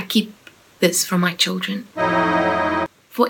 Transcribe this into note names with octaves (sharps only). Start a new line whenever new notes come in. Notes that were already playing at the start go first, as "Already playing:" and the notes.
F2 A2 F#3 D#4 E4 D#5